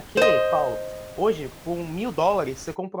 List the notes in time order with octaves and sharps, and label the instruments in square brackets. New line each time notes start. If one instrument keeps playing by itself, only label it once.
[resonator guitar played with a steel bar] C5 D#5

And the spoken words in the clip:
que, Paulo, hoje, com mil dólares, você compra